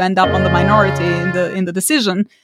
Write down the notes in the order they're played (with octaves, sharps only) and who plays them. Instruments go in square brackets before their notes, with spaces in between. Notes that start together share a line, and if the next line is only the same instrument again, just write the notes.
[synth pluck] F2 A#3 C#4 [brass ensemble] C#3 [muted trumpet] F4 [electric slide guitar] D#5